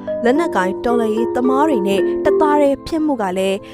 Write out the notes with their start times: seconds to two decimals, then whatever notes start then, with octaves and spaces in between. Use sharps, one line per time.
0.07 D#5
0.36 F4
0.63 F4
0.90 G#4
1.17 F4
1.45 G#4
1.72 F4
1.98 F4
2.26 G4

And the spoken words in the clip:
လက်နက်ကင်တော်လှန်ရေးသမားတွေနဲ့တသားတည်းဖြစ်မှုကလည်း